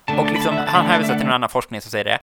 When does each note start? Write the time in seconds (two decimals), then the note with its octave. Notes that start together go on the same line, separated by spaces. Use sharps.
0.08 D3 A3 D4 A5
0.25 A5
0.36 B5
0.42 A5
0.51 E5
0.58 F#5
0.67 A5
0.75 D3 A3 D4 B5
0.92 A5
1.03 E5
1.09 F#5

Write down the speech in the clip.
Och liksom, han hänvisar till någon annan forskning som säger det.